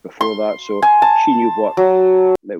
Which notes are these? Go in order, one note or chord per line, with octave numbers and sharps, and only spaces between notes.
C6
G#5
A5
F#3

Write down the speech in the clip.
before that. So she knew what it